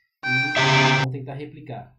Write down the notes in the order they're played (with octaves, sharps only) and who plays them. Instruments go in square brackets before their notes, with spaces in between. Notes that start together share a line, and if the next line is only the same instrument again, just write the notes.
[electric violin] G5
[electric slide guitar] C#3 G4 E5